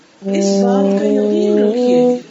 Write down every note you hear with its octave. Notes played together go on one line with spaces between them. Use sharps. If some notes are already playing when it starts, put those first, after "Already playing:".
G3
G#3
B3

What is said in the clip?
اس بات کا یقین رکھیے